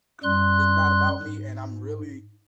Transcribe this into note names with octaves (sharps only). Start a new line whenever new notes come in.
F#2 G3 C6 F#6
G#2